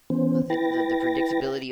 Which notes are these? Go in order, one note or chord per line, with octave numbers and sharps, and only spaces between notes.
E3 B3 C#4 C5
E4 B4 G5 A6 A#6